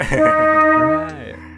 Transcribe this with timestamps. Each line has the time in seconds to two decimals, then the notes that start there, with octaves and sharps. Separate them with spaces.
0.15 D#4